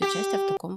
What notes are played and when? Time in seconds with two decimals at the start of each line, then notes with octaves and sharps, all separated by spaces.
0.02 G4